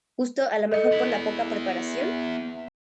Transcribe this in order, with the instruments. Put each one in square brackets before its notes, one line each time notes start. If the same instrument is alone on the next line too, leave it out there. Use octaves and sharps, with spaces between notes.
[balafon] A4 D#5
[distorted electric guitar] B3 E4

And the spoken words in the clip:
justo a lo mejor por la poca preparación,